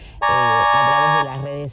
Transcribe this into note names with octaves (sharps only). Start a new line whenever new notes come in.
D5 G#5 A#5 C#6